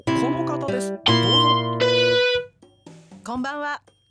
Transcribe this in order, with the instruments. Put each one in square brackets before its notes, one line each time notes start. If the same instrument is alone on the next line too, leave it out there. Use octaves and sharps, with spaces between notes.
[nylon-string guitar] C3 E4
G3
[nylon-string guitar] A#2 E4 [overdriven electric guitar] C6
[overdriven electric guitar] B4